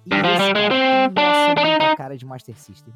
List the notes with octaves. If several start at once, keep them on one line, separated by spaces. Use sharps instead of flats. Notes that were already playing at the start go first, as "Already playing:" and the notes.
G2
F3
G3
G#3
C4
D4
D4
D#4
D#4